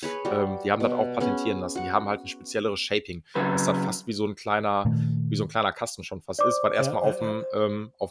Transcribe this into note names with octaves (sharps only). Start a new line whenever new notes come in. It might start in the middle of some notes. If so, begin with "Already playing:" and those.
G#4 B4 C#5
G3 F#4
B2
B3 C#4 G#4
F#4 F#5
C#3 F#3 B4
A#2 D#3 A3
C5 D5 D6